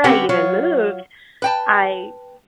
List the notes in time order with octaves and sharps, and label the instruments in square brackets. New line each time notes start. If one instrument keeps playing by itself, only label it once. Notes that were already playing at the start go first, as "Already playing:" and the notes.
[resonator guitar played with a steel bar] D3 C4 C#4 G4 B4 F#5
F#3 F4 C#5
B4 G5 A5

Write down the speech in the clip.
I even moved, I,